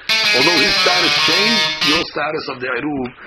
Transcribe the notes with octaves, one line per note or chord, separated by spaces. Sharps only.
A3
G#3
G#3
G#3
G3
F#3
D#3
D3
D#3
F3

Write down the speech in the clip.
Although his status changed, your status of the Eruv